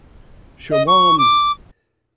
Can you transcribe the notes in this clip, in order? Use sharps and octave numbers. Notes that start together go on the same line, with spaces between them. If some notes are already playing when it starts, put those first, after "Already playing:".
D#5
C#6
D6